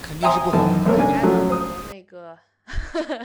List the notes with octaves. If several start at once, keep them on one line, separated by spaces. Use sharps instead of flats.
E5 G5 G#5 A#5 C6 D#6
F#2 D#3 E3 A5
B1 A3 A#3 A#4 C#5
C#4 D4 G#5
F3 F#3 A3 C#4
C5 D#6